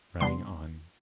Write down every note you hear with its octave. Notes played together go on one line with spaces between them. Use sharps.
C3 G3 B3 D4 C6